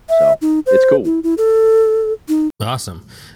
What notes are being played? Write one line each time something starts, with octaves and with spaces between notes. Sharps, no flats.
E5
D#4
C5
E4
E4
A4
D#4